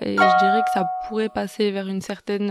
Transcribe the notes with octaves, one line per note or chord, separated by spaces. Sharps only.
D#5 F#5 C#6 F6